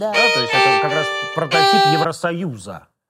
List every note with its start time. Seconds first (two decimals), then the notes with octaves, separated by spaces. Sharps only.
0.13 A#4 D#5
0.48 G4 A4
0.89 D5
1.51 G4 G5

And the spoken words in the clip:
Да. да, то есть это как раз прототип Евросоюза